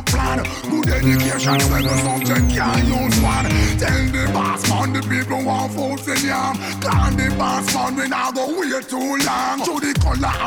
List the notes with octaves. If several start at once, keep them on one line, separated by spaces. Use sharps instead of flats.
C3
B2
C3
C#3
C3
B2
A#2
A2
G#2
G2
G#2
G#2
G#2
G2
G2